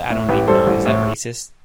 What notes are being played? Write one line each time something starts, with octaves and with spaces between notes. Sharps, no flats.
A2
A1 G4 B4
G3 A4 C5
A1
A2